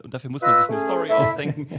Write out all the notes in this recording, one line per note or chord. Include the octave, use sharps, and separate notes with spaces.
F4 B4 D#5 E6
A3 C#4 G#4
A3 E4 E5